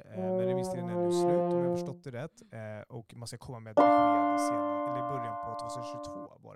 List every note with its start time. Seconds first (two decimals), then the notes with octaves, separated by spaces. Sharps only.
0.16 F#3
0.74 F3
3.77 D4 F5 C6